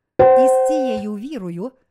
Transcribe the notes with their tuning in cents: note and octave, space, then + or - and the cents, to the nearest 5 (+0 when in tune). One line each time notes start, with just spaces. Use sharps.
C5 -5 F#5 +45